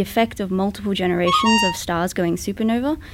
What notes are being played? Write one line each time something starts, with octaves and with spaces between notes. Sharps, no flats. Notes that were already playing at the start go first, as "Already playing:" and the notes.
C#6
D#6
C#6
A#5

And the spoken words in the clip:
effect of multiple generations of stars going supernova